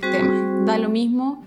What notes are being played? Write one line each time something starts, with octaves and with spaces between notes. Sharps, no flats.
G3 C4 F#4 G#4 C5 C#6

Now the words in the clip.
tema. Da lo mismo